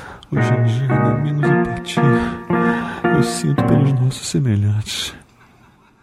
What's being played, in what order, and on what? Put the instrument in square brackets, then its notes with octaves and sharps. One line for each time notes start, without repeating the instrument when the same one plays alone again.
[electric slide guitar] A#2 G#3 D#4 F#4
A#2 G#3 D#4 F#4
F3 A#3 F4
F3 A#3 F4
F3 A#3 F4
F3 A#3 F4
A#2 F#3 C4